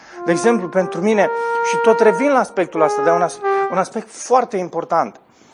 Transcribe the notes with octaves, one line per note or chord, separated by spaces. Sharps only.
F4
G4
A#4
G#4
G4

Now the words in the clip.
De exemplu, pentru mine, și tot revin la aspectul ăsta, dar un, un aspect foarte important,